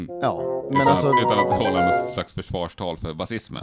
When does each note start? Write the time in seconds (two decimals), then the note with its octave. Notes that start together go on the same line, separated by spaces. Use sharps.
0.09 F3
0.36 C3
0.61 C#2
0.75 B5
0.86 B2 A#5
1.12 B2 B5
1.25 A#5
1.37 C#3 B5
1.51 G#5
1.63 C#2 G5
1.76 F5
1.89 B2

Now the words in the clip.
Ja, men utan, alltså... att, utan att hålla något slags försvarstal för basismen.